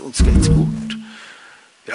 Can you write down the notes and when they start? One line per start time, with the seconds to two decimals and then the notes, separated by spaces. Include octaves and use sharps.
0.20 F#3
0.27 A3
0.35 D#4
0.42 D#3
0.50 A3